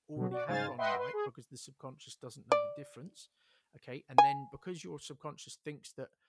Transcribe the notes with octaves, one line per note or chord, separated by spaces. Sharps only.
B2 F#3
F#4 D5
G#2 C#3 C5 F5 G#5 A6
B4 D#5 E5 F#5 G5 C6
B4 C6
G#4
D5
G#5